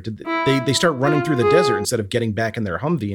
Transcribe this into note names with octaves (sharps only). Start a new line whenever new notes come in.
E4
F4
G#4